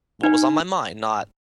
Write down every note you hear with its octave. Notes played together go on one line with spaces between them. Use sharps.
D#4